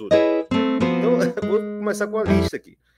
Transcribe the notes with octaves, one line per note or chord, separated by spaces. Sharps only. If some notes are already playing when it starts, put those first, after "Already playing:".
E4 G#4 B4 C#5 D#5
A3 C4
F3 B3 C4 F#4 B4 C5
G#3
F2 G3 E4